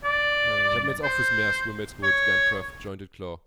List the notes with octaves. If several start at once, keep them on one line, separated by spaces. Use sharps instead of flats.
D5
C5
C#5